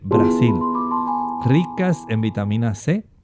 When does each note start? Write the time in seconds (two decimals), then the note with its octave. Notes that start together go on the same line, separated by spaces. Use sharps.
0.11 E3 B3 F4 G#4 A5 C6
0.48 B5
0.61 C6
0.75 B5 D6
0.91 A5 C6
1.07 G#5 B5